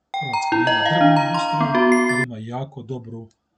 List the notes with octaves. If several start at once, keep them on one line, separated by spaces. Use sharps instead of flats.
G5
A#5
E4
D#5
F5
D4
A#5
C6
B3
F#4
C7
A6